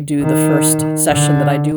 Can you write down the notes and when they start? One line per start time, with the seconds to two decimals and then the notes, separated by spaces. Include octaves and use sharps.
0.22 D#3
1.11 D3